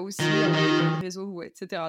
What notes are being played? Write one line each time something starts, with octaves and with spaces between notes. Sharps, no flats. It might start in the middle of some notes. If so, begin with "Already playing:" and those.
D#3 F4
G4
F4
D#3 G4
F4